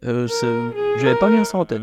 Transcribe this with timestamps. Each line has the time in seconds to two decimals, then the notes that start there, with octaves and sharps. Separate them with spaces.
0.29 A#4
0.75 G#4
1.06 A#4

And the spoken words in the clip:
Euh, j'avais pas bien ça en tête.